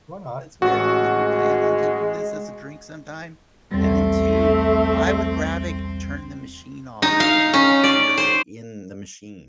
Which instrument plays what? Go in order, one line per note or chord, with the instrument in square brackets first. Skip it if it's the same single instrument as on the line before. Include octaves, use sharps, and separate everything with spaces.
[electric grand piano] A1 F#4 [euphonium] G#3
[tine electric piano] B1 E2 G3 [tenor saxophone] A3 [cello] C4
[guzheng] D#4
F5
C#4
D5
C5